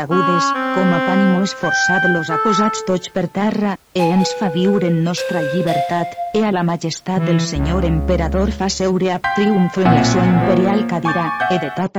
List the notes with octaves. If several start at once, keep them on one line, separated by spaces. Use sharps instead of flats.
C#4
C4
G5
A4
G#5
B4
C5
F5
E3
C#2
F5 G5 C6 G6 B6
B1 A#2 C4 E5 F#5 G#5
F3 A#3 C#5
G#5 C#6 D6 G6 A6
E5 F#5 G6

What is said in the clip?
agudes, com a pànimo esforçat los ha posats tots per terra, e ens fa viure en nostra llibertat, e a la majestat del senyor emperador fa seure ab triomfo en la sua imperial cadira, e de tot